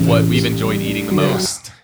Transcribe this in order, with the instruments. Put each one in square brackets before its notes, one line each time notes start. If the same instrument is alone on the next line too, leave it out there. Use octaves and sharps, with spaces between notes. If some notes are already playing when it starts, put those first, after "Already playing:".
Already playing: [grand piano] A1 C3 E3
A2
G4
G3
D4
F#3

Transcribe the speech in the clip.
of what foods? we've enjoyed eating the Yeah. most.